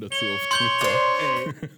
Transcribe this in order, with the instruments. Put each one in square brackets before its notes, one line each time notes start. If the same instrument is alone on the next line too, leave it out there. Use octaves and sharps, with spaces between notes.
[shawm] C#5 [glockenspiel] G7
[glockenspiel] C6 G6 G7
[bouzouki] D4 C5